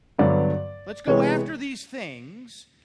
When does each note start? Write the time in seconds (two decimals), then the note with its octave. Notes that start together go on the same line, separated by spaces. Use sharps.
0.19 G2 D3 F#3 B3 D5
1.07 C3 E3 G#3 B3 C#5